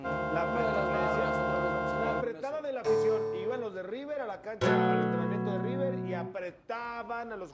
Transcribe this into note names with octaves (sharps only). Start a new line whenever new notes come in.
D2 D#3 C5 F5
A2 D3
B2 F#3 A3